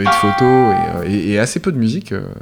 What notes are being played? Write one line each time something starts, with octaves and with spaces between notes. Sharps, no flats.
G4 F5 G5 C#6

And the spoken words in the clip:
et de photos et, euh, et- et assez peu de musique, euh,